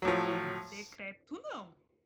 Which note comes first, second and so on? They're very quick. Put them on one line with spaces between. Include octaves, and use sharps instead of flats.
F#3 A2 F3